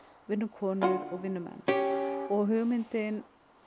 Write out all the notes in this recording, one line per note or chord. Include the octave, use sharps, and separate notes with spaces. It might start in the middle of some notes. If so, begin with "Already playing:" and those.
D3 F4 F#4
C#4 G4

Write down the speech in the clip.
vinnukonur og vinnumenn. Og hugmyndin